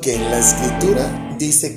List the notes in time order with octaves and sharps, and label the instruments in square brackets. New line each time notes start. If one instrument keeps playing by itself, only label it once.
[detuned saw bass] F#1 [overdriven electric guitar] A#2 C#4 [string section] E3 [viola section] A3 D4 G5